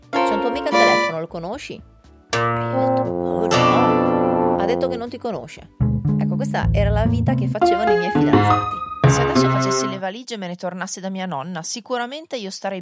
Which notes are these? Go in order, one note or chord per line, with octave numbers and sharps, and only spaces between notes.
C#4 F4 A4 A#4 C5 F5
G#3 A#3 F4 D5 B5
A#2
C4
F2
B2 D4 A4
D2 B2 G#3
D3 G#3
D1 A1
E2 A2 A3 A#3
C3 A3 B3 C4
F4
G#4
D3
G#2
D#6
C#2
C3